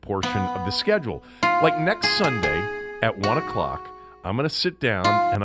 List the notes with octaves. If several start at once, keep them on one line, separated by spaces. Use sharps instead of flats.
B3
F4
G#4
G#4
G#4
F#4
F4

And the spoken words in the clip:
portion of the schedule. Like next Sunday at one o'clock, I'm going to sit down and